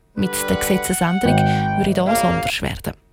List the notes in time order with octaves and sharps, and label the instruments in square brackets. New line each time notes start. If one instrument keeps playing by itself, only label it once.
[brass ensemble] D3 G3 B4
[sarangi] F#5
[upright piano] G#1 [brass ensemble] G5
[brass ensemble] C#3 A#3 [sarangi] F5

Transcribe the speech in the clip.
Mit der Gesetzesänderung würde das anders werden.